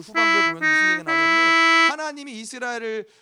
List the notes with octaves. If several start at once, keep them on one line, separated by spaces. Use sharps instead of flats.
E4
D#4
E4